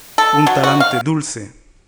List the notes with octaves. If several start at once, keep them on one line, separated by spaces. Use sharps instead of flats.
A4
F#3
F#4
F5